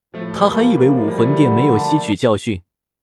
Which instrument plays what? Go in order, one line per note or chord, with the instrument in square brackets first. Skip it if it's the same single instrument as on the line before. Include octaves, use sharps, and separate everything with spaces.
[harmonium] A2 [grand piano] F3 A3
[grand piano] E3 G3
[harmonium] A#3
[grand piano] F3
[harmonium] A2 [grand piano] E3
[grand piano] F3
[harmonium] G3 [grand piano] A#3
[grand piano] F3 A3
[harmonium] D3
D4